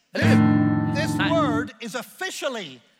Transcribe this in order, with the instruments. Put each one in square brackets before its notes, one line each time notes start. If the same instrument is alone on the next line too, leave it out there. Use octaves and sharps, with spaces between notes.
[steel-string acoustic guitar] F2 A2 D3 D#3 D4